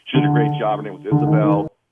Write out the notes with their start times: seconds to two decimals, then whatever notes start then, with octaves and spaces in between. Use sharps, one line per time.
0.14 D3
1.11 D3
1.27 D#3
1.43 D#3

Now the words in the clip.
She did a great job. Her name was Isabel.